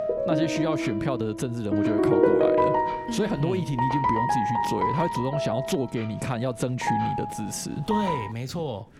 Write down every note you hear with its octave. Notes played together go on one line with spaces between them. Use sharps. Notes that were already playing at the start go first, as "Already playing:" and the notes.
Already playing: D#5 E5
B4
C#5
D#4
D#4
E4
D#4
E4
F#4
A#4
B4
D#5
B5
A#5
A#5
A#5
B5
A#5
G#5
A#5
B5
A#5
B5
E5
A#5
G#5
A#5
B5